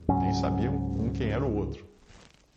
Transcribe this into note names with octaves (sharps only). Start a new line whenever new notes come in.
C#2 G#2 F#3 C#4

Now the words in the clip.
nem sabiam um quem era o outro.